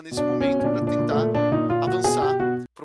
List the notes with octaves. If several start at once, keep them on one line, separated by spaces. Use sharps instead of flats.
B2
D4
B2
C#4
B2
C#4
A#2 D4
A#2
D4
A#2
A3
A#2
A#2 D4
A#2 D#4
A#2 F4
A#2 F#4
B2 G#4
B2 G4
B2 F#4